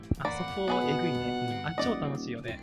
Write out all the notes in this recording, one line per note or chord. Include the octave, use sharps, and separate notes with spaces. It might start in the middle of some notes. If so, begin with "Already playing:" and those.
A#3 D5 F#5 B5
B2 B3 G#4 B4
D#1 D5 D#5